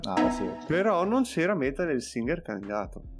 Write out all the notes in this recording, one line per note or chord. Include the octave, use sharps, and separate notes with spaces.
B3 D#4 E5 G#5 A#5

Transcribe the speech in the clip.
Ah, sì, okay. Però non c'era Metal il singer candidato.